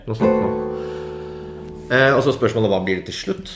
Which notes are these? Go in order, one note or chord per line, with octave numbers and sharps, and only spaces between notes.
D#2 A3 F#4 B4 C5 A5